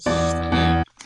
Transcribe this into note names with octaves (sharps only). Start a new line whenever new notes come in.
E2 D5
E2